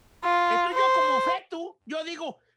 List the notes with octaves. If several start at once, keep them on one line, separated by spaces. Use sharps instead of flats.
F4
C5